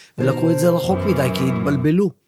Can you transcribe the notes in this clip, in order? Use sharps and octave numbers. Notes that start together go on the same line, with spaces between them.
B2 D#3 A#4 C5 A5
F#2 E3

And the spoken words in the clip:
ולקחו את זה רחוק מדי, כי התבלבלו.